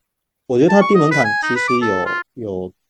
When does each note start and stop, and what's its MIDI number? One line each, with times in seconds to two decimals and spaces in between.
0.69 0.79 81
0.81 0.94 85
0.95 1.08 75
1.12 1.24 71
1.25 1.39 80
1.43 1.54 63
1.56 1.67 71
1.68 1.77 86
1.82 2.03 69
2.06 2.20 65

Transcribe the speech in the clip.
我觉得它低门槛其实有有